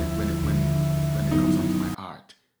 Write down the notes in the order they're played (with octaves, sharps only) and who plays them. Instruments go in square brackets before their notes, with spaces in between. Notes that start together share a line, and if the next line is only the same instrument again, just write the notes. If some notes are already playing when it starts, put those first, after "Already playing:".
Already playing: [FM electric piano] D#2 D3 F3 [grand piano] E4
[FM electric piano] D#2 D3 F3
[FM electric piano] G2 D#3 F#3 B3 E4 [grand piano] D#4